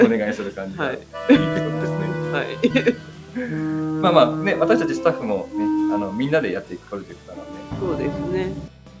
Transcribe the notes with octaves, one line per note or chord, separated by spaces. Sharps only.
B4 D5 E5
D#3
A#2 A#3 B4
C5
D#3 B5 F#6 G6
D#3
E4
C4
D#4
D4
A1 D2 C3